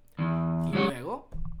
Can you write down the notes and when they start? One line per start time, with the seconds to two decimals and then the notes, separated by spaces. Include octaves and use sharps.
0.19 E2
0.73 F#3 G#3 G4 C#5 F#5